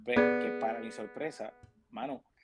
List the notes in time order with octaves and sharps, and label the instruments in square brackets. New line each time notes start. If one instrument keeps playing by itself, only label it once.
[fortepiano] B3 [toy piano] G#4 D5